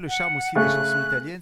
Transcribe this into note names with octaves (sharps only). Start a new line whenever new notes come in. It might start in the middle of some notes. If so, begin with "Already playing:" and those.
F#5
C#3 A3 F#6